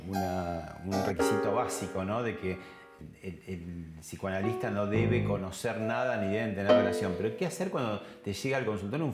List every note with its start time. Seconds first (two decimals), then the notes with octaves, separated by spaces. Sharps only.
0.13 F5 G5 G#5
0.92 C3 A#3 C#4 D4 G4
1.19 C#4 G4 G#4 A#4
4.44 F#4
4.79 D#5
4.94 G#1
5.80 E5
6.69 B3 F4 A4 D#5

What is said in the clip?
un requisito básico, ¿no? de que el, psicoanalista no debe conocer nada ni deben tener relación. Pero ¿qué hacer cuando te llega al consultorio un